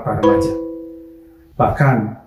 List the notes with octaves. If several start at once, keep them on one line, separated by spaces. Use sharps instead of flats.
E4 B4 C5 B5